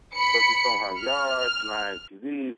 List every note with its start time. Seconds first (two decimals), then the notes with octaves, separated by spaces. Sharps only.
0.16 B5 C#7
1.01 F6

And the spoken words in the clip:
30 some yards, nine TDs.